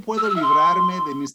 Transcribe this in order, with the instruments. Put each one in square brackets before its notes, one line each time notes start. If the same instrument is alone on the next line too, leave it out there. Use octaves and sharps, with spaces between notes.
[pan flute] E6
F6
E6
E5
C6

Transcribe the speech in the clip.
puedo librarme de mis